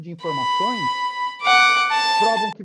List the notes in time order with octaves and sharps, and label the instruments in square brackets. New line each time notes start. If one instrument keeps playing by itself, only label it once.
[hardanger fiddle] B5
F#5 D6
A5